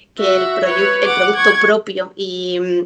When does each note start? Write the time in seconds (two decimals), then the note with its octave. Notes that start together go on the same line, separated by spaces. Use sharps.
0.19 F#4 E5
0.65 B4 C#5
1.05 F#5 D6
1.35 C#6 G#6